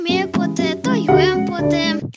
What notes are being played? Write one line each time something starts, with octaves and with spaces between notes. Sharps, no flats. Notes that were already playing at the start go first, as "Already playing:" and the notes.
F#2
C#3 E3 G#3
F#2
C#3 E3 G#3
D2 F#4 F#5
C#3 G#3
D2 D4 D5
G#3